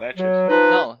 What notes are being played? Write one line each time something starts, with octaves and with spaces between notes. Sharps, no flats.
F#3
F3 D#4 B4